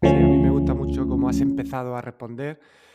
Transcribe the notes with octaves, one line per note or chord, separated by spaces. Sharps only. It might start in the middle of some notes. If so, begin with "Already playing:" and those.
D2 F3 A3 C#4